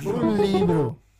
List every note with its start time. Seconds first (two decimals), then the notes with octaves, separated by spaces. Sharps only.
0.08 D#3 A4
0.23 F#2 E4
0.38 E3 G#4
0.53 G#2 F#4
0.61 G#4
0.69 E3 A4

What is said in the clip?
No. Un libro